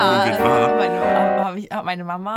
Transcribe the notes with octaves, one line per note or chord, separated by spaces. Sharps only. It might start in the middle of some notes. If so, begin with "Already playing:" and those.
Already playing: G3 D4 G4
A#3 D4 F#4 A#4
G3 C4 F#4 C5 D#5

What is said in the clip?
Ja, Wohnung wird wahr. meine, hab ich, hat meine Mama.